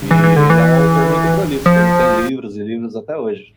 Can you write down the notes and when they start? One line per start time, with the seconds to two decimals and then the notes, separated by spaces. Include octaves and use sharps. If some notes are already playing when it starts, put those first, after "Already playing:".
0.11 E3
0.24 E3
0.36 D3
0.50 E3
1.66 F3